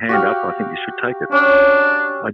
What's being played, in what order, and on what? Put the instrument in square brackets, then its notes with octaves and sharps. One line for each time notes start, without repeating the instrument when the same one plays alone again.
[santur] F#4 G4 F5
[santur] C#4 [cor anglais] D4